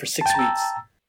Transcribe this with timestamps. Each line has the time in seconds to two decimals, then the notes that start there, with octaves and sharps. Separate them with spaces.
0.21 A5
0.26 G5
0.30 A6
0.34 A#5
0.39 E6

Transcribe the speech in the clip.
for six weeks,